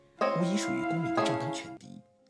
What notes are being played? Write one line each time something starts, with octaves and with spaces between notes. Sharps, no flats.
C4 E4 C#5 D#5 F5
A3 C#4 G#4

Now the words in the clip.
无疑属于公民的正当权利，